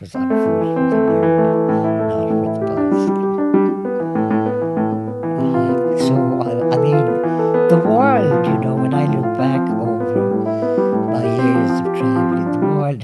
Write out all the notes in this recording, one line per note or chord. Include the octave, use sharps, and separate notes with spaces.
C4
A3
E3
E3
C4
A3
E3
E3
A3
E3
A2
E4
A3
E3
A2
E4
G4
D4
G3
G3
G4
D4
G3
G3
B3
E3
A2
A2
B3
E3
A2
A2
B3
E3
C3
F4
B3
E3
C3
F4
F4
B3
E3
A4
F4
B3
E3
A4
B3
F3
A2
A2
B3
F3
A2
A2
C4
F3
A2
F4
C4
F3
A2
F4
B3
G3
A2
E4
B3
G3
A2
E4
G4
C4
F3
F3
G4
C4
F3
F3
D4
G3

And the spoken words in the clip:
was on foot with the mule, not with the bicycle. Uh, so, I, I mean, the world, you know, when I look back over my years of travelling, the world